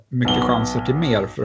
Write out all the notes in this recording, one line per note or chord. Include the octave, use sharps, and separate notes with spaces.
B1 B3 G7